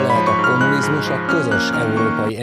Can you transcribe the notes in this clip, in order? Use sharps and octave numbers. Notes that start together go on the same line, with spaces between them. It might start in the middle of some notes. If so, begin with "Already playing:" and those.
Already playing: G#2 C#5
B5
F3
C#6
G#2
F6
G#3 F#6
G#2
F3
C#4 F6
A#3 F#6
D#3 F6
A#3 C#6